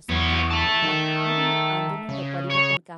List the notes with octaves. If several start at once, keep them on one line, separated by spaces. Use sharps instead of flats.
E2 B3 C#5
E5 A5
D#3
C#3
C#5